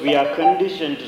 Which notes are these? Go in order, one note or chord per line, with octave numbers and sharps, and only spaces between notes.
E5
F5
D5
B4
G5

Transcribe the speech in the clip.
we are conditioned to